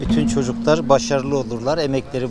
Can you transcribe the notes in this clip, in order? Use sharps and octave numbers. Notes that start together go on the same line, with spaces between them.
G3 A#3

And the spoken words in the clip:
bütün çocuklar başarılı olurlar. Emekleri